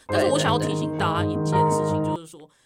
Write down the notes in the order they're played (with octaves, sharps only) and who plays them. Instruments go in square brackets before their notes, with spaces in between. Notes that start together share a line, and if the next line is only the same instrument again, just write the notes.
[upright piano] G#2 C5 C6
D#3
G#2
D#3
D#3
G#2
G#2
D#3
G#2 A#4 A#5
D#3
G#2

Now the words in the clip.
但是我想要提醒大家一件事情，就是说，